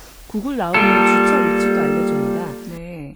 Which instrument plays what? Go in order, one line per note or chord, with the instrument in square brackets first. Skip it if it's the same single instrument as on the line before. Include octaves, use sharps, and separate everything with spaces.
[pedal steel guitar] G3 A#3 F4 A4